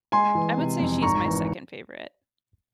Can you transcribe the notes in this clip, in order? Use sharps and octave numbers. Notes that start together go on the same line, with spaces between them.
G#3 G#5 C6
E3
C3
F2
G#1 A#5 C#6
E3